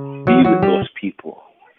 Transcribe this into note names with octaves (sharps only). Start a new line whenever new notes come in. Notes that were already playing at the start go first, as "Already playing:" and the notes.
Already playing: C#3
E3 F#3 F#4
F#3 F#4
G3 G4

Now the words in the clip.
be with those people,